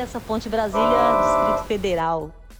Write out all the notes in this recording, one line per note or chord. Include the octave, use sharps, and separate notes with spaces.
D#2 D4 B4 C5 E5 D6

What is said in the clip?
essa ponte Brasília, Distrito Federal